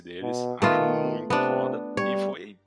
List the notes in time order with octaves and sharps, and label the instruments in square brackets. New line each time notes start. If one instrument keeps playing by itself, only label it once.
[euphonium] B2
[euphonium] D#3 [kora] A3 B3 F4
[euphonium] C3 [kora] B3 D4
[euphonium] G3 [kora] C#5